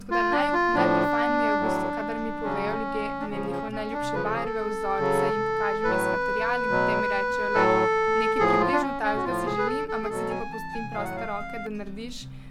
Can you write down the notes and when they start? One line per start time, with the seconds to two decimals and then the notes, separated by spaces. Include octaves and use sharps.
0.11 F4
0.32 D4
0.53 F4
0.74 A2 F3 D4
1.59 A2 F#3
2.44 C#3 F#3 C#4
3.20 D4
3.29 C#3 F3 C#4
3.51 C#4
3.72 C#4
3.93 D4
4.14 C#3 F3 B4
4.24 A4
4.34 G#4
4.44 A4
4.99 C#3 F#3
5.84 A2 F#3 B4
6.69 B2 F#3
7.54 A2 F#3 A4
8.39 A2 F3 G#4
8.60 F4
8.72 D4
8.81 C#4
9.03 C#4
9.17 F#4
9.24 A2 F3 F4
9.46 G#4
9.58 B4
9.67 A4
9.88 A4
10.03 G#4
10.09 B2 F#3 A4
10.30 G#5
10.52 A5
10.73 G#5
10.94 A2 F#3 F5
11.05 F#5
11.16 F5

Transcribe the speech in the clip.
Tako da naj, najbolj fajn mi je v bistvu, kadar mi povejo ljudje vem, njihove najljubše barve, vzorce in pokažem jaz material in potem mi rečejo, da nekaj približno takega si želim, ampak zdaj ti pa pustim proste roke, da narediš